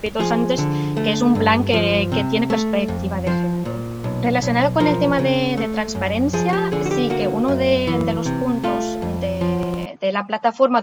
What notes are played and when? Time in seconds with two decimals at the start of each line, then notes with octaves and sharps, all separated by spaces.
0.20 F3 G#4
0.58 D3
0.97 A3
1.35 G2
1.74 F3
2.12 C3
2.50 A3
2.88 F2
3.27 F3 C5
3.65 A#2
4.04 B1
4.42 B1
4.80 F3 A#4
5.19 C#3
5.57 A3
5.95 F#2
6.33 F3 G#4
6.49 F#4
6.53 G4
6.72 D3 G#4
6.86 F#4
6.91 G4
7.10 A#3 F#4
7.48 F#2
7.87 E3
8.26 C3
8.64 A3 F4
9.02 F2
9.41 F3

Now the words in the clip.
Pedro Sánchez, que es un plan que, que tiene perspectiva de género. Relacionado con el tema de, transparencia, sí que uno de, los puntos de, la plataforma